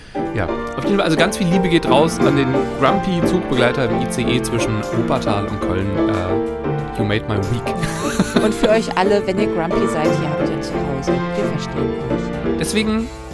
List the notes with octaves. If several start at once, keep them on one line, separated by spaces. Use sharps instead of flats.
E3 G3 D4 G4
A#3 F4 A#4 D5
E3 G3 D4
A3 D4 G4 C5
G3 C4 G4 A#4
A#2 F3 A3 E4 G4
C3 E3 G3 C4 F4
G3 A#3 D4 G4
F3 C4 G4 C5
A2 E3 G3 D4
A#3 F4 A4 C5
F3 A3 C4 G4
C3 E3 A3
G3 D4 F4 C5
A#2 F3 A#3 E4
A3 D4 G4 D5
A3 E4 A4 C5
E3 A3 E4 A4 D5
A#3 E4 G4 A#4
D3 A3 C4 G4 A#4
G3 D4 G4
C3 G3 C4 F4 A4
A3 C4 G4 D5
A#2 A3 D4
E3 G3 A#3 F4
F3 A#3 F4
A3 D4 A4
E3 A3 E4 A4
A#2 A3 E4 A#4 D5
D3 F3 C4 F4 C5
E3 A3 D4
F3 A3 C4 F4
F3 C4 F4 C5
C3 F3 A3
G3 A#3 E4 A4
F3 A#3 D4
E3 G3 A#3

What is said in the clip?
Ja, auf jeden Fall, also ganz viel Liebe geht raus an den grumpy Zugbegleiter im ICE zwischen Wuppertal und Köln. Äh, you made my week. Und für euch alle, wenn ihr grumpy seid, hier habt ihr ein Zuhause. Wir verstehen euch. Deswegen